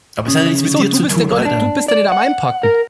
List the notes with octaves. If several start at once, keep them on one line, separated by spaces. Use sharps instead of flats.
C#3
F#2
D4
D5
F#5
A#4